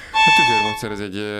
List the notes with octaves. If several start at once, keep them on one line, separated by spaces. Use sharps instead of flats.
A5 C#6